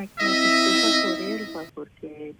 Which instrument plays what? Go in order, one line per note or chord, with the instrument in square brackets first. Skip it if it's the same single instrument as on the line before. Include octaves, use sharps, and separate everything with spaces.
[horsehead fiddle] C4 E4 [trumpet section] D#5 E5